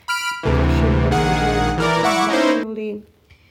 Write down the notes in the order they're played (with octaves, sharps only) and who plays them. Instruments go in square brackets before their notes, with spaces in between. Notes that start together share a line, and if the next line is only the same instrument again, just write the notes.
[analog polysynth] B5 F6 D7
D2 C3 E3
A#1 D#3 G#4 F#5
E3 A#4 D5
E4 E5 F#5 C#6 D6
C#4 D#4 E4 C5